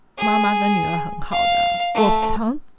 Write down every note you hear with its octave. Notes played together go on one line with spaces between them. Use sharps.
G#4
F5
A3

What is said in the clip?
妈妈跟女儿很好的，我常